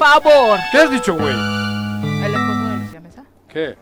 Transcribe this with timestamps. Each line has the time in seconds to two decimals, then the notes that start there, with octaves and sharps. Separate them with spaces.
0.24 F#5 A5 G#6
0.76 B4 E6
1.19 G#2 D6 F6 F#6
2.03 D3 D6 B6
2.35 B3 E6 A#6